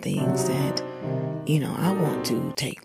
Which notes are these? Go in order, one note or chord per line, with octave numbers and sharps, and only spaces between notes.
C3 F#3 C4 D4 G4
F#4
D#4
C4
D4
C3 D#3 G3
A#2 G3 A#3 D#4 F#4 A4
D4
C4
C4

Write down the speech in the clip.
things that, you know, I want to take